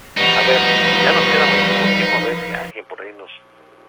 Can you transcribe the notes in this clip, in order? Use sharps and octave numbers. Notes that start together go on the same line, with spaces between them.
F3 G3 D#4 F#4 B4 F5